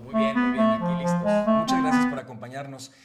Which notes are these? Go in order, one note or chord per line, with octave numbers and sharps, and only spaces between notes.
A3
B3
A3
F3
F3
G#3
A3
C4
B3